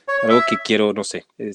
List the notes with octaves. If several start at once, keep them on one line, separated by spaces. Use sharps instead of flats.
C#5
C#5
E5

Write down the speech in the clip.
algo que quiero, no sé,